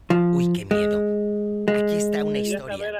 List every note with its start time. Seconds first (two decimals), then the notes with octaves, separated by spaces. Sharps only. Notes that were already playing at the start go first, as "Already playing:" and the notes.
0.10 F3
0.71 G#3
1.68 G#3